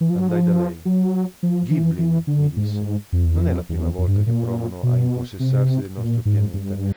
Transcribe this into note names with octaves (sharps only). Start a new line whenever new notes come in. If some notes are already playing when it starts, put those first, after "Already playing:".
E3
F3
F#3
F3
F#3
F3
E3
E3
D3
G#2
F2
E2
F2
E2
F2
G2
G#2
A#2
B2
C3
A#2
G#2
G2